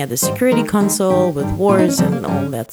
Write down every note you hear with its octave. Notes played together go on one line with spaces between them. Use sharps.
G#2 D#3 G3 C5
D#2 D#3 G#3 A#4
D#2 D#3 G#3 G#4
G2 D#3 G3 G4
G2 D#3 G3
A#2 G#3 F4
D#4
C#4
F2 C3 G3 C4
A#3
G2 G3 C#4